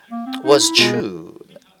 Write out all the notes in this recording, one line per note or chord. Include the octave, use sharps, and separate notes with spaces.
A#3
C4
D#4
E4
B2 G#3 F4